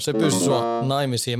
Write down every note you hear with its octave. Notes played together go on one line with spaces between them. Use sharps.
A2
G2
F#2
F2
A#2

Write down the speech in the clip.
se pyysi sua naimisiin.